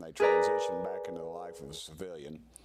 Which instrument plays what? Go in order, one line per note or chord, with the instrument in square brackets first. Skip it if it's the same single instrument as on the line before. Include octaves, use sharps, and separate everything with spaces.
[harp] G#4 A#4 B4 D5 A#5